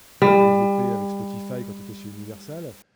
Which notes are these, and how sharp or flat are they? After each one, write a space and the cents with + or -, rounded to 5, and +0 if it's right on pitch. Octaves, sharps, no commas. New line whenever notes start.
G3 +25